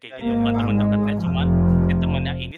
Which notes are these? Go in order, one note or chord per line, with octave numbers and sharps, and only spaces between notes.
G#1 G#2 A#3
G#3
F1 F2 C3 F3